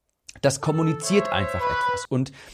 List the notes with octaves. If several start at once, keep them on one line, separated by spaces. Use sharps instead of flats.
A4
C5 C#5 E5
B4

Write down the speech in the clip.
das kommuniziert einfach etwas. Und